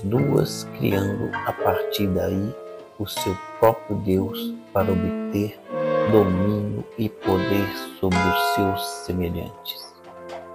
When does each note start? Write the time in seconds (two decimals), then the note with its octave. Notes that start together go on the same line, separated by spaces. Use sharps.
0.15 A2 E3 E6 C7
0.91 G1 A#4 A5 G#6
1.33 A#5 C#6 D6 F6 G6 B6
1.58 G#4 A4 C#5 D#5 E5
3.16 D#4
4.19 A#3
4.80 A3
5.68 D#3 A#3 C5 C#5
7.21 C4 E4 G4
8.11 G#4 B4 F5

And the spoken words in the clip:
duas, criando a partir daí o seu próprio Deus para obter domínio e poder sobre os seus semelhantes.